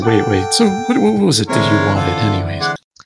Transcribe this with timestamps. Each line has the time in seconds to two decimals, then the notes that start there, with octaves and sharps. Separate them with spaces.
0.02 A4 F#5 G5 D6
1.49 D3 E3 G#3 C4 A#4 C#5
1.95 F4 A4 D5 F#5 G#5
2.61 G#3 D5 F#5